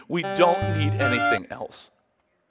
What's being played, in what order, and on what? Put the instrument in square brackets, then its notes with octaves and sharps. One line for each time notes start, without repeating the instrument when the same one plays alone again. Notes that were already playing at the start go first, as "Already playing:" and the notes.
[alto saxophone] G3
[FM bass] G#2
[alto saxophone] D4 [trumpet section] F5